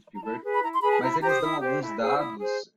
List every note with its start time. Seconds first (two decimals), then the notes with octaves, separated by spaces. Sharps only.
0.14 A#5
0.23 E4 A5
0.43 G#4 B4
0.55 B5
0.62 E4 A#5
0.72 C6
0.82 G#4 B4 B5
0.91 A5
1.01 E4 A#5
1.11 B5
1.21 G4 C5 A#5
1.30 D#6
1.40 E4
1.59 G4 C5
1.79 E4
1.99 G#4 C5
2.06 E6
2.18 E4 D#6
2.38 G#4 C5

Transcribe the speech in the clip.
Spielberg mas eles dão alguns dados.